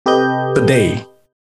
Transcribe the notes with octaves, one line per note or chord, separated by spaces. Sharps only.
C3 G4 A4 B4 D#5 G6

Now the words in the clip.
today